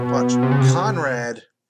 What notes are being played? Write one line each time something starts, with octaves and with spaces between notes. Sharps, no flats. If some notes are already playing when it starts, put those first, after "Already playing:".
Already playing: B2
C3
C#3
C3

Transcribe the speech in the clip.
a punch. Conrad